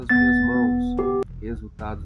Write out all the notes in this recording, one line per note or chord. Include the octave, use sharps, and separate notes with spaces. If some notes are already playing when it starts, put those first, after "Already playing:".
B3 A6
B3
G4